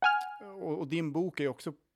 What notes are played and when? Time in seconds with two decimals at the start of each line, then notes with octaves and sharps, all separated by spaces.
0.02 F#5 G#5 F6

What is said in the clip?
och, och din bok är också